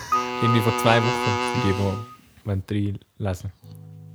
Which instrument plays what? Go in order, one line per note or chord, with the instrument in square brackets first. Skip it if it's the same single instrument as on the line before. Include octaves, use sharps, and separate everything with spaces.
[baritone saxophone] B2 [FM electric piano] D#6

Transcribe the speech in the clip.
irgendwie vor zwei Wochen, für die, die wollen reinlesen